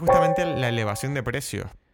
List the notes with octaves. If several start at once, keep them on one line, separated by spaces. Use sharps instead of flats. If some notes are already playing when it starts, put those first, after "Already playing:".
C5 C#5 G5 C#6 A6